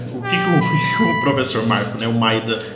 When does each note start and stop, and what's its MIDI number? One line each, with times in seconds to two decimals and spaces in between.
0.24 0.61 67
0.61 1.37 83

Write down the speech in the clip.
O que, que, o, que o professor Marco, né, o Maida,